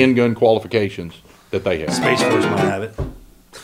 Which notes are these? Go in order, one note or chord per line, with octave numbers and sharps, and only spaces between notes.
F2 B2
D#2 E5 F5 C6
A3 C4 E4 F4 B4 D#5
A3 D#4 E4 F#4
E3 G#3 A3 B3 F4 A#4
D3 D#3 G3 E4 F#4 G4